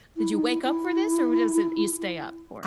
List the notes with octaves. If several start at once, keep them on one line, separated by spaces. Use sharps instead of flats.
E4
D#4
E4
E4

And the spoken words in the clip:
Did you wake up for this, or does it you stay up for?